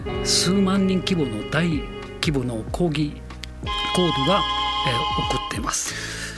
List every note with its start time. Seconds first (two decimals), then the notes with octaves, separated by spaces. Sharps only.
0.06 B2 G3 F#4 G#4
3.67 G#4 C6